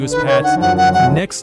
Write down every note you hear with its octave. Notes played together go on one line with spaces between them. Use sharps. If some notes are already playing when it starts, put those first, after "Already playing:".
Already playing: D3
D#3 B4
C#5
D3 F#5
F3
F#2 F#3 F#5
F#5
G#3 F#5
A3